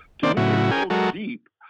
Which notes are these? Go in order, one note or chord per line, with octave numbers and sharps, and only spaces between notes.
D#3 A#3 C4 D4 C5 D5
A2 C#3 F#3 E4 F#4
C#4 G#4 A#4 G5 G#5
F#3 G#3 F#4 A4 A#4